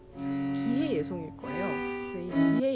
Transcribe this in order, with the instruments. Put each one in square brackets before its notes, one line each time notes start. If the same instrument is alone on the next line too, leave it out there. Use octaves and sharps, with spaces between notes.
[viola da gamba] C#3 F#3
B3 G4
D#3 E3 C#4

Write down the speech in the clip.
기해 예송일 거예요. 그래서 이 기해